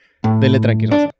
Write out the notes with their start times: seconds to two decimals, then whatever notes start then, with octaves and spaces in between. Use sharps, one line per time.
0.24 A2
0.91 D4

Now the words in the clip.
denle tranqui, raza.